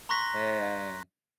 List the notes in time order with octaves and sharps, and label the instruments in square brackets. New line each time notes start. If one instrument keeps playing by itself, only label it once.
[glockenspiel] A#5 C6 C#6 F#6 A#6 B6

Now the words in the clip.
é,